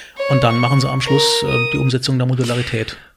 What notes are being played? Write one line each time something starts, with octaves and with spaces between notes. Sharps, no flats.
C#5
C#6
A#4
D#6